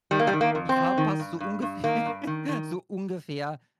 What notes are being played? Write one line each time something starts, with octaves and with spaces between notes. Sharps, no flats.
D#3 G3
A#3
G3
D#3
A#3
F2
C4
F2
D#3
G2
G2
G2
D#3 A#3
G2
D#3
D#3